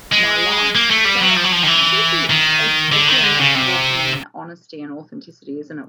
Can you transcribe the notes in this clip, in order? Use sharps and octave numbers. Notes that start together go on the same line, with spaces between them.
G#3
A#3
A3
G3
F#3
F3
F#3
F3
D#3
E3
D#3
D3
D#3
D3
C#3
C3